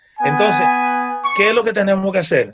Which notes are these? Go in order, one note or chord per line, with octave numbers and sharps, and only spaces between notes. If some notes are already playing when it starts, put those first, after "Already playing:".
B3 G#5
C#6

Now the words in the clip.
Entonces, ¿qué es lo que tenemos que hacer?